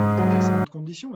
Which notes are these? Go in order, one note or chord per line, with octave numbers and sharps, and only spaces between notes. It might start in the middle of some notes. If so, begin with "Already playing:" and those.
Already playing: G#2 G#4
F#3